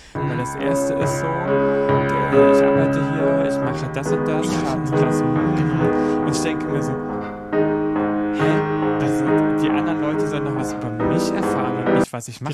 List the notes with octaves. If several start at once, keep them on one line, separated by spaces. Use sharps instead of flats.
C#2
C#3 G#3 C#4
C#2
C#3 G#3 C#4
C#2
C#3 G#3 C#4
C#2
C#3 G#3 C#4
D#2
D#3 G#3 B3
D#2
D#3 G#3 B3
D#2
D#3 G#3 B3
D#2
D#3 G#3 B3
G#2
D#3 G#3 D#4
G#2
D#3 G#3 D#4
G#2
D#3 G#3 D#4
G#2
D#3 G#3 D#4
G#2
E3 G3 B3 D#4
G#2
E3 G3 B3 D#4